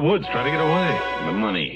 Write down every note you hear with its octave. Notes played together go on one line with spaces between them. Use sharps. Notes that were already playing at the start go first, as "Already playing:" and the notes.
B4 C#5 F#5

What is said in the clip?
woods, try to get away? The money.